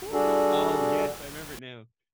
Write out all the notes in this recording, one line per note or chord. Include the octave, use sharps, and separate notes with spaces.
G3 D4 F#4 G#4 A4